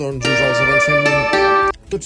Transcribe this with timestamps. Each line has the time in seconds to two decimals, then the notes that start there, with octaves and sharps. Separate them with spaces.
0.25 A#4 D5
1.06 A4
1.33 G4